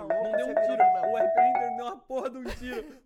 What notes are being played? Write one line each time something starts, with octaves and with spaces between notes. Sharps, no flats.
E5
E5
D#5
E5
F#5
E5
E5
F#5
G5